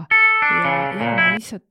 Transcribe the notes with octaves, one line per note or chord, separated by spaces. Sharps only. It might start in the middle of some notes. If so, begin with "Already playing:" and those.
A4
D4
C#3
A#2
E4